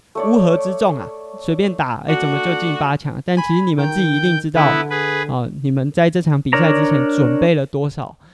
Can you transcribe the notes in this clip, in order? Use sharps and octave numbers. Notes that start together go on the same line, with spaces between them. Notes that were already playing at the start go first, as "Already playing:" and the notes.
A3 C#5 D5
A3 D4 F#4
G#5 B5
D#3 G5
D3 B3 E4 B4
G#4 B4
D4 A#4 C#5 D5 A#5